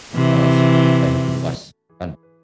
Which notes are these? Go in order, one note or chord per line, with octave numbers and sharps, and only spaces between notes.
C3 E3